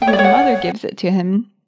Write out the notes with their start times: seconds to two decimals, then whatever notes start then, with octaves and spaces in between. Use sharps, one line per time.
0.02 G5
0.07 C#5
0.13 D5
0.19 C#5
0.24 F#5